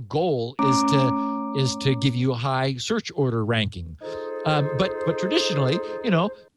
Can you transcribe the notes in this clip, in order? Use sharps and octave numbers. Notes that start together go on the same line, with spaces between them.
A3 C#4 C#5 A#5 D6 D7
D#4 F4 G#4 A4 C5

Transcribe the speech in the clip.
goal is to is to give you a high search order ranking. Um, but but traditionally, you know,